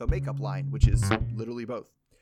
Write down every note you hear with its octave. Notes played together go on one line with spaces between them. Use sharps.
C#3
A#2
A#2
G2
A2
A#2